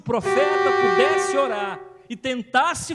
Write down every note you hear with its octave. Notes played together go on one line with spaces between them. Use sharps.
F#4 G4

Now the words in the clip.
profeta pudesse orar e tentasse